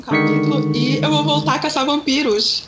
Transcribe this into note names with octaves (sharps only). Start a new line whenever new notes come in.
D3 D#3 G#3 C#6 B6 C#7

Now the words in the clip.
Capítulo, e eu vou voltar a caçar vampiros.